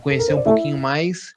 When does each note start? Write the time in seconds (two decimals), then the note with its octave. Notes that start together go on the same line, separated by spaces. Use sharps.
0.10 A4
0.19 A#4
0.28 C5
0.37 D5
0.45 A3 E4 E5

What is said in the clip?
conhecer um pouquinho mais,